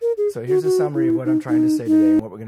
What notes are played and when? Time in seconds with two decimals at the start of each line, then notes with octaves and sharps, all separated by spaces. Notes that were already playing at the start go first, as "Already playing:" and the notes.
0.02 A#4
0.17 G#4
0.48 F#4
0.64 F#4
0.94 E4
1.25 D#4
1.49 D#4
1.87 D#4